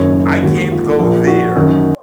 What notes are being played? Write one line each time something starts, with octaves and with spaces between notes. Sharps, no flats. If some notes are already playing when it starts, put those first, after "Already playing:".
Already playing: F#1 F#2 D#3 C#5
D#2 D#3 G#3 F#4
F4
A#1 A#2 F3 A#3
F#4
F#2 D#3 A#3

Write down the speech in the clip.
I can't go there,